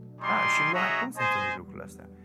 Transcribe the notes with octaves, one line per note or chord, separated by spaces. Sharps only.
G3 D#4 D5 G#5 C6
F#4 G#4 C#5 D#5 E5 A#5
C5 D#5 G#5